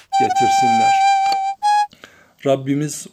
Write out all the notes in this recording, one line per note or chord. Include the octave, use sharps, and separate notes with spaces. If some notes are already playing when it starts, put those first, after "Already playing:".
G5
F#5
G5
G#5